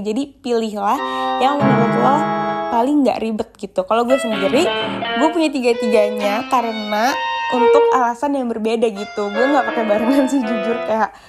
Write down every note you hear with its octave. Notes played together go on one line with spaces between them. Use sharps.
C4 G4 A#5
D2 D#3 G#3 E4 G#4 C#6
E5
C#4 G#4
G#2 A3
A4 E5
A#2 G3
A#4 F5
B4
C4 C5
F#5
C5 A#5
A#4
F5
E2 D3 C#5
E3 F#3 D#4
A5
F3 B3 E5